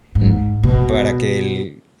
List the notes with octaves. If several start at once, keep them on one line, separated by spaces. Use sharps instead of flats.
G#2
B2